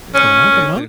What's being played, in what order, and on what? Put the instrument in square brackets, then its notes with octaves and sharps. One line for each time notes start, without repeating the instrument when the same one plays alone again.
[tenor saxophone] C#4